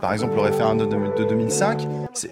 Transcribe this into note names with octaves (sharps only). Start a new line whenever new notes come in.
G2 D3 A4
G4
A4
B4
A4
B4
D2 D3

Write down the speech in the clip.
par exemple, le référendum de, 2005,